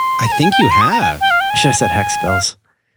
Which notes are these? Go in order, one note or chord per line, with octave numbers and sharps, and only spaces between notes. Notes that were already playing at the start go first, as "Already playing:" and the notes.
Already playing: C6
A#5
G#5
G#5
G5
A#5
C6
D#6
A#5
G#5
G5
F5
G5
G#5
G#5
F5